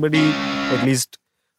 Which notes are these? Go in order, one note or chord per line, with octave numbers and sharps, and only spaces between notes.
C#4 F4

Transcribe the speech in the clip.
But he, at least,